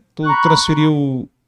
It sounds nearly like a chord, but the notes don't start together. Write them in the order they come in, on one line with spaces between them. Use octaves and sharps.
F#6 C#6 A#5 B5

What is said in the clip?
tu transferiu